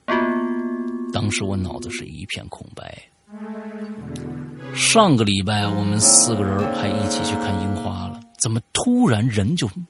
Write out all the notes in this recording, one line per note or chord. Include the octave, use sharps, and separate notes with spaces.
A#3 B3 F4 F#4
G#3 A3
E2 B2 D3
C3 G#4 B4 C#5
G#2 F3
E2 C#3 A#3 C4
D3 C4 C#4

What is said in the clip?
当时我脑子是一片空白。上个礼拜我们四个人还一起去看樱花了，怎么突然人就